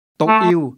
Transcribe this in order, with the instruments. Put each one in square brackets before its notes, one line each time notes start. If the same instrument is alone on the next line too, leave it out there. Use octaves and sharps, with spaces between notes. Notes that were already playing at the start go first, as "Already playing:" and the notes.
[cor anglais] A3